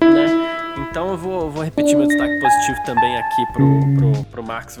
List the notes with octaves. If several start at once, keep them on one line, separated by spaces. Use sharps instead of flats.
E4
D4
A#6
G#5
A5
C#3